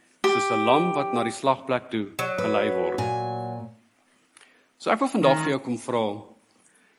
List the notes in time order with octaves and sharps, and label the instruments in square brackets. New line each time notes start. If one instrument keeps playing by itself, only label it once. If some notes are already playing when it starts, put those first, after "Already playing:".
[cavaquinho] G4
[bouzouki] F#3
[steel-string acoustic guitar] B4
A#2 G#5
[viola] D#3